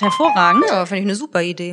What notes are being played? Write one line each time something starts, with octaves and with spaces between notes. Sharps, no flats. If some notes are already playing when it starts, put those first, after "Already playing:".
C6
G#5
D6
D5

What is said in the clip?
Hervorragend. ja, finde ich eine super Idee.